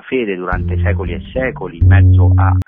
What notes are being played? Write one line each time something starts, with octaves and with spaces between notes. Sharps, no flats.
F2
G3
D3
F#2